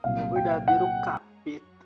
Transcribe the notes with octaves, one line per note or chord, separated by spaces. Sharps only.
C2 A#2 F#3 F5
G5
F#5